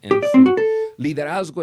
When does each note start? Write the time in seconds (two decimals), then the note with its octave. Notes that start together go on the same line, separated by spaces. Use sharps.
0.11 G4
0.23 D5
0.34 C4
0.46 F#4
0.57 A4